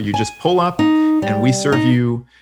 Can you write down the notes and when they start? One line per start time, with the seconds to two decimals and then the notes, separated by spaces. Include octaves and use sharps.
0.14 G#5
0.79 D#4
1.22 G3
1.72 D#4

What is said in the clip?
You just pull up, and we serve you